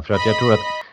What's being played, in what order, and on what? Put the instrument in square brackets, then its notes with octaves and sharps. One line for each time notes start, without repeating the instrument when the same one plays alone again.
[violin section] D#5 B5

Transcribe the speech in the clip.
För att jag tror att